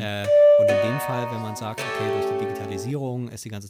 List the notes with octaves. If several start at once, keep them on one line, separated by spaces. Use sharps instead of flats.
D5
B3 D#4 F#4
A3 C#4 G4